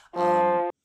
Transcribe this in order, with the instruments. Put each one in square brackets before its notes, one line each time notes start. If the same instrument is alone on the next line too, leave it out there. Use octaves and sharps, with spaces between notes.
[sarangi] F3